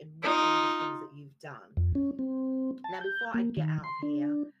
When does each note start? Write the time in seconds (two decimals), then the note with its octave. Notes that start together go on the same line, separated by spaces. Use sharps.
0.23 D#4 F4
1.77 F2
1.95 C#4
2.19 C4
2.84 A5
3.01 G6
3.34 A#3
3.57 D#3
3.84 C6
4.03 D4